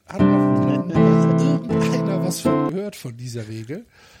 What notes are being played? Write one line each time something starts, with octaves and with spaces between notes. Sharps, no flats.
C3 G3 D4
C3 E3 A3
C3 E3 A3
D3 C4 E4 C5